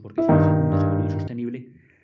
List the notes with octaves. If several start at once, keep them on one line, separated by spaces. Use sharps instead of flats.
E4
G2 D#3 D#4
G2